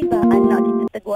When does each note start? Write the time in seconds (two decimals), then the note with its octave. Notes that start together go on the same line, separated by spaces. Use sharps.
0.02 F4
0.13 F4
0.23 A#3
0.33 G4
0.44 A3